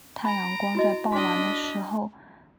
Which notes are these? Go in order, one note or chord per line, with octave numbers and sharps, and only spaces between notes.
A#5 B5 D7
E4 F#4 D#5
D4 D#5 C6 B6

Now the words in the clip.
太阳光在傍晚的时候。